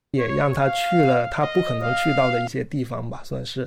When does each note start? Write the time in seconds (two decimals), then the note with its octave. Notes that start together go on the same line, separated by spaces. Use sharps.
0.19 C#5
0.60 F5
1.42 D#5
1.83 F5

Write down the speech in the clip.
也让他去了他不可能去到的一些地方吧，算是。